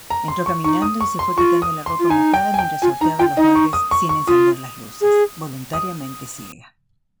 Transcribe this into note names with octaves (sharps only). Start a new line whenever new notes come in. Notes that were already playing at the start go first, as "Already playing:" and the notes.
A#5
C6
C#6
D#4 C#6
D#6
C#6
C6
F4 C#6
D#6
C6
F4
D#4 G#5
G5
G#5
G5
F4 G#5
D#4 A#5
F4 G5
D#4 D#5
C#6
D#6
C#6
C#6
F4 D#6
G#4
D#6